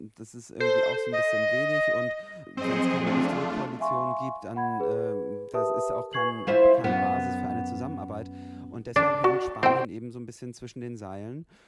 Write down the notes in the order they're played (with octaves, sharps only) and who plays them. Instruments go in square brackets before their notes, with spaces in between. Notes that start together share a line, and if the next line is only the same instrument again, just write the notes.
[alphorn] A4 [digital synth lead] C5
[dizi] D#5
[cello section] F2 F#3 G#4 [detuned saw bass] C4 [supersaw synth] C5 D#5
[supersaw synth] A3 D4 F4
[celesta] E5 F5 G#5 C6 C#6
F#5 B5 G#6
G#4 B4
G4 A#4 B4 E5 A5 D#6
B4 G#5 C#6 G#6 C7 F#7
[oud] E4 F4 C5
F#2 B3
[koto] D4
[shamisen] F#4
[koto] C4 [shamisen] E4 G5